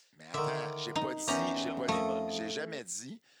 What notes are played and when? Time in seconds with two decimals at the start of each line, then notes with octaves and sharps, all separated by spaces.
0.34 D3 D#3 E5
0.96 D#4
1.28 E2 C#4 D#4 G4 A#5
1.88 F2 A3 D#5